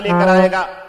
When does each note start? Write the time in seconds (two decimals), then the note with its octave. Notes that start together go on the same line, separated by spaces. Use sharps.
0.06 F3
0.24 F#3